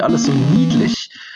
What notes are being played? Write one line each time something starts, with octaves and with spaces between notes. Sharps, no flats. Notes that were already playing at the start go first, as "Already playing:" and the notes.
A#3
C#4
E3
E3
A#3